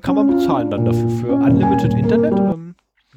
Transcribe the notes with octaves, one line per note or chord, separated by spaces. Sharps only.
C#4
F4
D4
A#2
C#4
D#1
G#5
D#1
A#3
G3